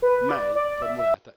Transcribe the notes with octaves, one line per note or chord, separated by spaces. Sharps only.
B4
D5
D5
E5
E5